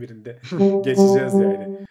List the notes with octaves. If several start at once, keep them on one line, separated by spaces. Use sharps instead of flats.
G3
G3
G3